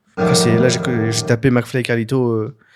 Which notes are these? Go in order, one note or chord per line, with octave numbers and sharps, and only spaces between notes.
F#2 A2 D#3 F3 G3